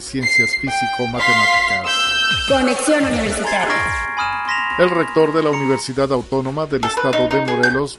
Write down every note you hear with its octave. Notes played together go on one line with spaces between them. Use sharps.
C7
G5
F5 C6 B6 C7
E6 G6
G#5 A#5 C6 G#6 A6 C7
C#6 F6 G#6 A#6 C7 D7
G#5 B5 D#6 F6 D#7 E7
C6 A#6 B6 E7 F7
A#5 C#7
A4
B4
D#4
D#4
G#4
G6